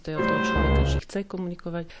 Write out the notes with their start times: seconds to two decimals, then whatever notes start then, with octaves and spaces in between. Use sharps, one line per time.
0.17 A2 F#3 G3 C5
0.56 C#2